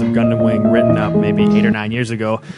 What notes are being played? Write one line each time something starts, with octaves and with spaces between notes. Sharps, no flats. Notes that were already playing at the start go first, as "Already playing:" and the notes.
Already playing: A#2
A#2
D#5
A#2 D#5
D#5
A#2 E5
D#5
E3 D#5
G#3
G#3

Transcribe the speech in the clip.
of Gundam Wing written up maybe eight or nine years ago,